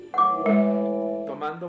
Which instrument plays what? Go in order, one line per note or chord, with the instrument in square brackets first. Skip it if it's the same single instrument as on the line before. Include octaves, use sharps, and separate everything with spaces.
[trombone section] A2 E3 [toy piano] F#5 D6
[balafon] G#3